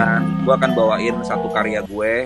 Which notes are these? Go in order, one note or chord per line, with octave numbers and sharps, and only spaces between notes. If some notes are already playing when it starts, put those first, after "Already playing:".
Already playing: E3 G3
C4
C4
F#3 E5 F#5
A3
F#3
F3
G#3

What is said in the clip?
akan gua akan bawain satu karya gue